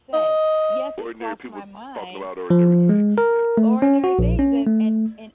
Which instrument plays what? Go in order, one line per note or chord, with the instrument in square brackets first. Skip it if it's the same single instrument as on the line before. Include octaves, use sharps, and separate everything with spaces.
[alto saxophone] D#5
[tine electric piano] F3
G#3
A#4
A3
C#4
F#4
A#1
C#4
A3